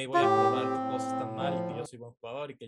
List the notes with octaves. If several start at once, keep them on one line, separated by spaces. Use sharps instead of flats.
F4
A2 G4
C4
A2
A2
F3
D3